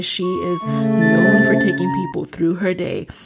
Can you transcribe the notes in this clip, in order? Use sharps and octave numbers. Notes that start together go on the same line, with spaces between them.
C#6
C#3 A3
C3 A6
A#5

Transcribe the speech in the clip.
She is known for taking people through her day